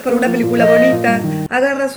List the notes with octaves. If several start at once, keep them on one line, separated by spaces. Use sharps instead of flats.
A#3
F3
A#2
F3 D#5
A#3
A#2
G2
D#3